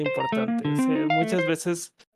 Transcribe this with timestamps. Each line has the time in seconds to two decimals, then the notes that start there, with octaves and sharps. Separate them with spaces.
0.06 C5
0.20 A#5
0.32 A3
0.48 A#3
0.65 D3
0.79 C4
0.95 D#4
1.10 F5
1.21 A3
1.39 C5